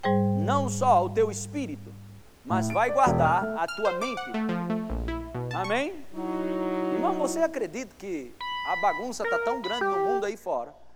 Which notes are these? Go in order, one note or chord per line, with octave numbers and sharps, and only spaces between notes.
G#2 G3 G#4 C5 G5
A2
D7
D5
E1
F6
A3
F6
C5
D6
F#5
A3
F3
A3
A#1
E4
B2
A5
C#6
F#3 D#4 E4
B5
A#4
B5
G4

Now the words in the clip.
não só o teu espírito, mas vai guardar a tua mente. Amém? Irmão, você acredita que a bagunça está tão grande no mundo aí fora,